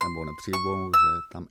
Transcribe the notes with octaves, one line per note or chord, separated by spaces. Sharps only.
C6
C#6
E6